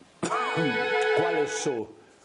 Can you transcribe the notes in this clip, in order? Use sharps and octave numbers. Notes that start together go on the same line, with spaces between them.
A4 B4 F#5 G#5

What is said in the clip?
¿Cuál es su